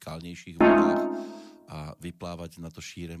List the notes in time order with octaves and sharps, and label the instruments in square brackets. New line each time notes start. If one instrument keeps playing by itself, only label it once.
[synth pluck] G#3 A3 C4 C#4 D#4 F4